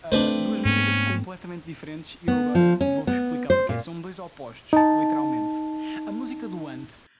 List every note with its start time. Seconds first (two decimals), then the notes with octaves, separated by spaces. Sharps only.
0.12 A3 C4 D4 B4 C5
0.65 G#2 B3 C#4
2.28 B3
2.55 F3
2.81 C#4
3.07 B3
3.50 C5
3.69 A#2
4.73 D#4 A5